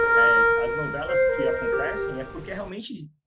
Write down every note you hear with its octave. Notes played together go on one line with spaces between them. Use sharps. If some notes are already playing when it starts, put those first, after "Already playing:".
Already playing: A#4
C5
A#4
A#4
G4